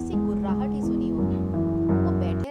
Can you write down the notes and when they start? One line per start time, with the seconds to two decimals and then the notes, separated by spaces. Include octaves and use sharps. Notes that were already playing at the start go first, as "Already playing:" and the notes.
Already playing: E2
0.13 G#3
0.48 G#3
0.83 E2
1.18 F#2
1.54 E3
1.89 F#2